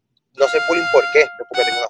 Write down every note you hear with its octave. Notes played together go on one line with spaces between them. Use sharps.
F5
F#5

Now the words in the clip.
no ser bullying, ¿por qué? Pues porque tengo una